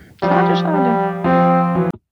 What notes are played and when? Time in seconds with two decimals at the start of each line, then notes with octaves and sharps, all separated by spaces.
0.22 F3 G3
0.73 G3
1.24 F3 C4
1.75 E3 F#3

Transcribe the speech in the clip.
schade, schade.